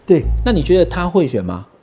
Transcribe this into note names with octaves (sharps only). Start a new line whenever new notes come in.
A1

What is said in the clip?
对。那你觉得他会选吗？